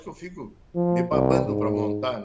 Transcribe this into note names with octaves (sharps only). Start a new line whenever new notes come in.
F3
C2
G#2